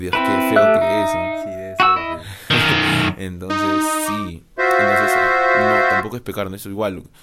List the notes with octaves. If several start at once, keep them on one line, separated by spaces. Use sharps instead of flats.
C4 E4 B4
A3 G4 E5 F#6
D#4
F#4 F#5 E6
E4 D#5
F#2 D#3
D#4 D#6
D6
F4 F#4 C5 E5